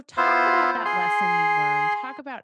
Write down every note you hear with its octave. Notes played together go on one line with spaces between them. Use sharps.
B3 E4 F4 C5
G#4 C6